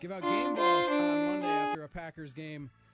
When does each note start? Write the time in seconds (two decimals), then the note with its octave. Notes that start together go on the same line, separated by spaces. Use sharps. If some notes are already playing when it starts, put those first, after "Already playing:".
0.22 D4 F4
0.56 F4 C5
0.90 D4
1.43 G#4